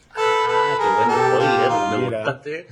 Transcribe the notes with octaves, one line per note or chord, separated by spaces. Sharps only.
A4 B4
A4 B4
G#4 A#4
G4 A4
F4 G4
D#4 F4